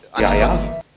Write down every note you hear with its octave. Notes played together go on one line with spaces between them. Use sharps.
G1 E3 A#3 D#4 E5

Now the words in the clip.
Ja, ja.